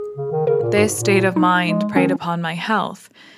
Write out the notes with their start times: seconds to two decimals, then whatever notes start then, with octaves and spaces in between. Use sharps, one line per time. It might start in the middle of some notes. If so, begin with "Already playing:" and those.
Already playing: G#4
0.17 C#3
0.32 D#3
0.47 C#3 A#4
0.61 A#2
0.77 G#2 F#4
0.97 A#2
1.36 D#4
1.67 G#3
1.96 D#3 C#4